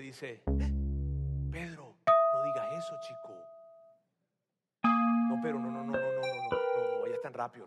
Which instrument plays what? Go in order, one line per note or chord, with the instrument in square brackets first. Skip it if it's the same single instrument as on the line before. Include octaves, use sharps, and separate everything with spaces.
[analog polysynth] C#2
[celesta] E5 D#6
[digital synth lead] A#3 [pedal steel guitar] G#5 D#6
[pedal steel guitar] C5
[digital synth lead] G5
[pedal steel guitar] A#4 B4